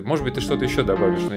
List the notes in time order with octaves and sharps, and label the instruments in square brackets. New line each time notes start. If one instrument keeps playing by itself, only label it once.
[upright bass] G#3 [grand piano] G#4
[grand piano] D4
[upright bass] G3
[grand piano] F4
[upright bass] F3 [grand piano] G#4
[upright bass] D#3
[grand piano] D4
[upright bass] D#3
[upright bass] F3 [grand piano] F4
[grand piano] G#3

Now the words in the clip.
может быть, ты что-то еще добавишь, но